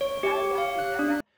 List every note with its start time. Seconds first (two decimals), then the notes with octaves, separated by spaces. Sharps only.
0.01 C#5
0.23 G4
0.58 F5
0.79 F#6
0.99 D4